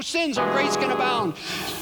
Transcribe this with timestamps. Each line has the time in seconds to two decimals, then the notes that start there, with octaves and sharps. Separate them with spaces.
0.36 G2 B2 E3 G#3 G#4